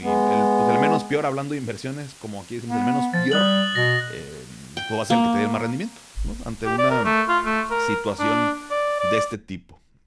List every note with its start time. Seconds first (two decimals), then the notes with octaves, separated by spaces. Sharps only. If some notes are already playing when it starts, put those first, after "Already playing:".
0.02 G#3 B3
2.69 B3
3.14 F3 A6
3.32 G3 D#6 F#6 F#7
3.75 B2 A#6
4.77 G5
5.10 A#3
6.66 G4
6.78 D5
6.91 A#4
7.05 A3
7.29 F4
7.46 A3
7.71 A#4
8.19 D4
8.71 D5
9.00 D5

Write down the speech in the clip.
Y el, pues el menos peor, hablando de inversiones, como aquí decimos, el menos peor, eh, pues va a ser el que te dé el más rendimiento, ¿no? Ante una situación de este tipo.